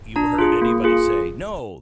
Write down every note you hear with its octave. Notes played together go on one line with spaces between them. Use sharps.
D4 A#5
F4 G#4
A#3
F4 G#4